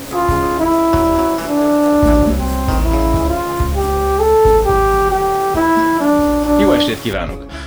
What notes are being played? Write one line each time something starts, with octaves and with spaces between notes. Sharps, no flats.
F4
E4
D4
C4
E4
F4
G4
A4
G4
G4
E4
D4
D4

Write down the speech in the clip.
Jó estét kívánok!